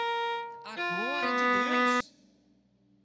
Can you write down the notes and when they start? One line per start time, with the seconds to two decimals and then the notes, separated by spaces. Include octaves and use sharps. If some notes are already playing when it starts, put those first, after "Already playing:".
Already playing: A#4
0.77 F4
1.23 B3
1.68 B3